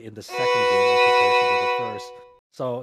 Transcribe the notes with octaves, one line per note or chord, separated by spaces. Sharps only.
F#4 B4